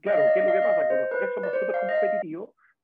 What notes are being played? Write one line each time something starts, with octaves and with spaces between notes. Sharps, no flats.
D#5
F5
D#5
D5
D#5
F5
D#5
C5
B4
D5
C5
F5
D#5
F5